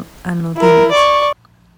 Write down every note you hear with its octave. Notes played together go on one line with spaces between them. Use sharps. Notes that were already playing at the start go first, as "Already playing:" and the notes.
E4 A#4
D5 C#6